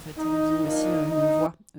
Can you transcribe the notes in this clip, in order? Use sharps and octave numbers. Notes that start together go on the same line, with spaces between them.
D#4
A#2 F3 A#3 D4 D#4
D#4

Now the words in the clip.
fait, ils ont aussi une voix